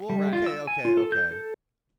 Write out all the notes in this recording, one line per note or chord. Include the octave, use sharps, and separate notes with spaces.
G3
F4
E6
G#5
F4
A4
G6
A4